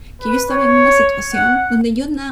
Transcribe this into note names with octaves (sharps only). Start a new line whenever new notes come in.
B4
C#5
F#5